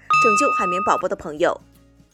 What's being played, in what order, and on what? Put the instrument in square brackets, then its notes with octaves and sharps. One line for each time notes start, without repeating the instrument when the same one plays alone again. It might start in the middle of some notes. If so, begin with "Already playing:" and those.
[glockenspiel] D#6 E7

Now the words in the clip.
拯救海绵宝宝的朋友。